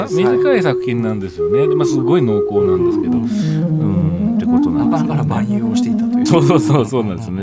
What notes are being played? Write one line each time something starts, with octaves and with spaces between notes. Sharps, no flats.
F#4
G#4
G#4
F#4
F4
D#4
F4
F#4
G#4
G#4
F#4
F4
D#4
B3
A#3
G#3
D#3
F3
D#3
F3
D#3
F3
G#3
A#3
G#3
A#3
B3
D4
D4
A#3
A#3
D#3
D3
G#3
G#3
A#3
B3
A#3
G#3
A#3
B3
D#4
F4
D#4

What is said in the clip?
そう短い短い作品なんですよね。で、まあ、すごい濃厚なんですけど。うんってことなんですね、なかな万有をしていたというそうそうそうそうなんですね。